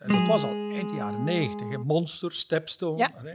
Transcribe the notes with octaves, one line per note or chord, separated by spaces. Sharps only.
G#3 G#4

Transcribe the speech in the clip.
En dat was al eind jaren 90. Monster, Stepstone,